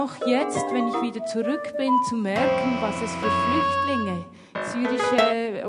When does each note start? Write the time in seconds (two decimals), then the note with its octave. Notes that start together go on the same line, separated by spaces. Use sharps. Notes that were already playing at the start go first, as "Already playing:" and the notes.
0.21 A#4 C5 D#5
0.40 D4 G#4 F#5 C6
0.55 G4 D5 F5 B5
0.67 D4 G4
0.79 F5 C#6
0.93 E4 A#4 F#5 D#6
1.20 E5
1.41 D5
1.74 D5
1.87 B5
2.36 F2 C4 C#4 E4 F5
3.23 F#2 C#5
4.55 G#1
4.85 A3 B3
4.99 G#4 B4
5.18 A3 E5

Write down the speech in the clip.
auch jetzt, wenn ich wieder zurück bin, zu merken, was es für Flüchtlinge, syrische,